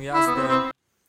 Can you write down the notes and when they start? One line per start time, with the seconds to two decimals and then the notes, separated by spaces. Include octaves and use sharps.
0.13 E4
0.27 B3
0.35 C4
0.48 C4